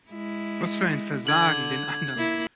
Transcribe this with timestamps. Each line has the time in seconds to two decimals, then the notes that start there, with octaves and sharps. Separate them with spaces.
0.11 G#3 E4
1.27 D3 G#6 F#7
2.14 A#3 E4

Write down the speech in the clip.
Was für ein Versagen, den anderen